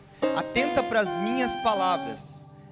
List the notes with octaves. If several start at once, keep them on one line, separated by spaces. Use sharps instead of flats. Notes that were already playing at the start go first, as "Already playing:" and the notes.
C#4 D#4 C5
B3 F4
F4 G5
C#4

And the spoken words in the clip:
atenta para as minhas palavras,